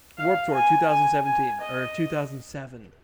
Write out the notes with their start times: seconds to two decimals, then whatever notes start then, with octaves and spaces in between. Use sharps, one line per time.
0.18 F5
0.53 G#5
0.89 G#5
1.25 G#5
1.60 D#5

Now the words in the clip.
Warp Tour 2017 or 2007.